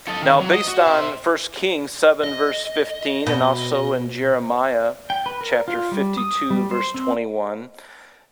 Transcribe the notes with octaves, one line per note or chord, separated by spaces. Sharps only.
A4 D#5
D#3
F#3
D#5
F#4
C5 E5
D#5
B2
G5
B4
A#4
F4
G3
D#6
G3
C5
C4